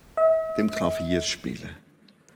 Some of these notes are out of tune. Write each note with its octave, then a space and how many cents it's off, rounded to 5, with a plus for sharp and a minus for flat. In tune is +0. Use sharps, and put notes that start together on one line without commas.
E5 -45